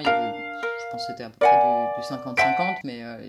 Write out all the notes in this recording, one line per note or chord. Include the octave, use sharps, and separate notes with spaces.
D4 A#4 F5 F7
A#4
A#4 D5 F#5 G#5
C5 E5 F#5 A5 B6 D7